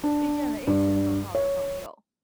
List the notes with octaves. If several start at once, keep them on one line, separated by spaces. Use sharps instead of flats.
D4
G2
C#5